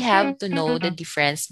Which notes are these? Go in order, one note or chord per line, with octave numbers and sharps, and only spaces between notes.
E4
C#4
C#4
B3
F#3